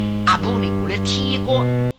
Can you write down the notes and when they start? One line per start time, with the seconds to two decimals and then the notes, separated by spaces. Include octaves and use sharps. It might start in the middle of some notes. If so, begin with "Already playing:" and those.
Already playing: G#2
0.40 G2
0.94 G2
1.49 B2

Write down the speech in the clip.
阿布呢？我来提过